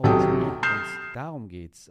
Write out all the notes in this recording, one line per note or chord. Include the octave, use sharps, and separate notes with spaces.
B1 C3 F#3 A4 G5 D#6
D#6 F6 G6 C7 E7